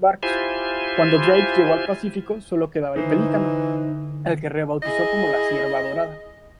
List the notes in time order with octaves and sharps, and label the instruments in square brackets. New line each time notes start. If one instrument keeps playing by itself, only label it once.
[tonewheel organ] E4 F4 G4 C5 G#5
[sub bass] D3 [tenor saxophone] E3 [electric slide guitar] D#4 C5
[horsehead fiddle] E4 G#4 [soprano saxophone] D#5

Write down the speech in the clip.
barcos. Cuando Drake llegó al Pacífico, solo quedaba el Pelícano, el que rebautizó como la Sierva Dorada.